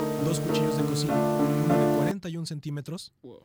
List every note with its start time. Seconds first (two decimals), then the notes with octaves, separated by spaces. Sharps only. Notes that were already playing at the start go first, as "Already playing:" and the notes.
Already playing: D3 A3 D#4 A#4
0.18 D3
0.49 A3 D#4 A#4
0.79 D3
1.09 A3 D4 F4
1.39 D3
1.70 A3 D4 F4